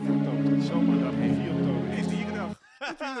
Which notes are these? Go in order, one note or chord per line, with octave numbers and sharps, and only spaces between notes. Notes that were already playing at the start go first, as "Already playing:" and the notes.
Already playing: D3 G#3 C#4
F2 D3 F3 A3 C#4 A4
G#4
F#2 C#3 F3 G#3 F#4
F4
F2 F3 G#3 F#4
G#4